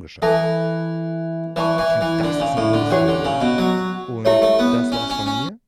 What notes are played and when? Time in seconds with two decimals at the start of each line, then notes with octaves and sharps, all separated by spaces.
0.22 E3 A4 E5 A5
1.56 E3 B4 D5 A5 C#6
1.78 E3
2.01 E3
2.23 D3
2.40 C#3
2.57 A2
2.73 D3
2.90 E3 C#4 G4 C#5 F#5
3.08 D3
3.25 C#3
3.41 B2
3.58 F#3
4.25 A3 E4 G4 C#5
4.42 A3
4.59 B3
4.92 C#4
5.10 C#4
5.26 C#4